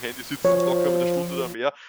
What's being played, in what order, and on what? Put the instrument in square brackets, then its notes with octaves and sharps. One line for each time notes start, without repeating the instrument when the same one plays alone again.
[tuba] F3 [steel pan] C#5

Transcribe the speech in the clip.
Handy sitzen, locker eine Stunde oder mehr,